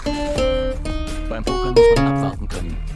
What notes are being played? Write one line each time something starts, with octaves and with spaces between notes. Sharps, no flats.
D4
C4
D#4
F#4
A#4
C#3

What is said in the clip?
Beim Pokern muss man abwarten können.